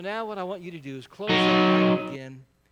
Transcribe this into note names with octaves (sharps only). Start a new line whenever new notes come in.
F#3 D#4